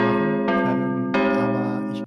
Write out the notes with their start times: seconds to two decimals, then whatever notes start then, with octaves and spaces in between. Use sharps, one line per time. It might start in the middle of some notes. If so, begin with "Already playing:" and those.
Already playing: G#3 C4 F4 G#4 C#5
0.48 G3 C4 F4
1.14 G#3 C4 D#4 G4 C#5